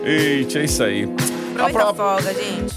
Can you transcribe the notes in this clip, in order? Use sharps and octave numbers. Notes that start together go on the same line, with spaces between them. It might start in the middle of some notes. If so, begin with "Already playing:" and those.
Already playing: F3 B3 D#4 G#4
B4
G#4
B2 G#3 B3 B4